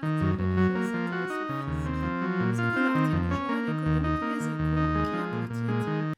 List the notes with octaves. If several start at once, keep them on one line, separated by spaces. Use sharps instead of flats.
D#3
F#2
F#2
F#3
A#3
F3
F#4
D#4
C#3
D#2
C4
F3
F#3
A#2
F4
C4
D#3
F2
C#4
A#3
D#3
D#2
D#4
A#3
D#3
D#2
D#4
G#3
F3
A#2
A#2
G#3
D#3